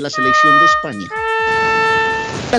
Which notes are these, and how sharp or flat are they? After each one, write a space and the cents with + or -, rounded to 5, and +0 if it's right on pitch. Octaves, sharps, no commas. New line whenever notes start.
D#5 -25
A4 +20